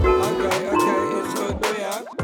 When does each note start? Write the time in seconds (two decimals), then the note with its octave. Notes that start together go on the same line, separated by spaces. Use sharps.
0.04 F#4 A#4 A5
0.72 D#4 F4 A#5 C6